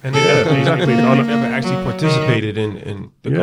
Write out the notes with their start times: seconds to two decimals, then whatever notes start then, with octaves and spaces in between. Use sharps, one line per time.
0.13 A4
0.47 C#3
0.83 A#3
1.28 A#3
1.63 F#3
2.03 D#3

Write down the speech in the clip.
And they Yeah, never, exactly. They, No, no. never actually participated in, in the Yeah.